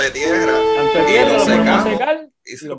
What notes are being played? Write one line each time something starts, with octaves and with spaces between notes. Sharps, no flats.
E4 A4
D4
C#4
A3
G3